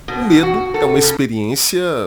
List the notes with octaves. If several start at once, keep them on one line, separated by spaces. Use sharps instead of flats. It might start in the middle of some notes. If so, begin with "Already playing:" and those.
B2
F#4
A4
C#3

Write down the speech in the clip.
O medo é uma experiência